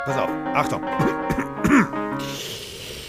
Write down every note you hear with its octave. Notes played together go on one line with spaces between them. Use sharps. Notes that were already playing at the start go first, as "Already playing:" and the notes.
Already playing: C#5 F5
F#3 C4
D#3
F#3 C4
D#3
F#3 C4
C5
D#3 A#4 C#5
F#3 C4
C#3
G#3 D#4
C#3
G#3 D#4
C#3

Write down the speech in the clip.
Pass auf, Achtung.